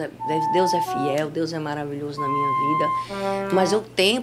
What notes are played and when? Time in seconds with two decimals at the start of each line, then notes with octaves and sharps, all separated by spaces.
0.22 A5
0.87 F#4
2.19 C6
3.11 G3